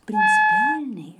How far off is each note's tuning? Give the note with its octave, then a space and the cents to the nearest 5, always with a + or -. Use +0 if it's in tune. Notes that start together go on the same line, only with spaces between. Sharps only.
A5 -45